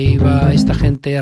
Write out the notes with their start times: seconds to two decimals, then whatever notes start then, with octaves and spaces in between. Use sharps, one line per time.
0.05 F#2 B2
0.19 F2 C3 A3 C4
0.41 D#2 D3 E3
0.53 D#3 G#3 A3 C4
0.67 A1
0.80 A1 A#2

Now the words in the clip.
iba esta gente